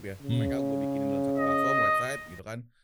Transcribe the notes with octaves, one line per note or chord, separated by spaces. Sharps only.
C#3
D#5